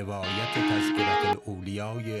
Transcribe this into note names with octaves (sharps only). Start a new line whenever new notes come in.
F4 G#4
D#4
A#3 G#4